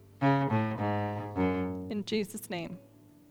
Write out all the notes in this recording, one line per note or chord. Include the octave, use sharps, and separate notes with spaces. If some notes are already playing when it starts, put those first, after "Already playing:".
C#3
A2
G#2
F#2